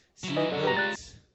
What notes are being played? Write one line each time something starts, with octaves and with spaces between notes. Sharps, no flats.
F#3 E4
E3 D#5
F#2 D3 F#4
G4 B4 A#5
G3 G#3 F4 F#6 A6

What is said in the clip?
Sie wirkt.